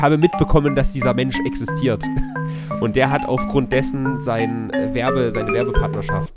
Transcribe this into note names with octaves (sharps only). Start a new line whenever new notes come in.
G#5
G3 G5
G3
G3
C#4
D#3
C4
D#3
G#3
C4 G#5
G5
G#5
G#3
C4
D3
C4 G5
C4 C#5
F3 G#4
F#4
A3
G4
G#4
D#3 A4
D#3